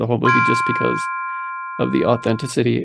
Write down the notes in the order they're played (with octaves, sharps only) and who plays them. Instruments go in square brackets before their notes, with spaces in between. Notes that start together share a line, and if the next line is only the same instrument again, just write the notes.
[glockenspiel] C6 F6 G#6 D7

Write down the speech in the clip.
the whole movie just because of the authenticity.